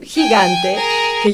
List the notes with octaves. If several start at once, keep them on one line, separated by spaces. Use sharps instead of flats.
G5 G#5
G#4 A#4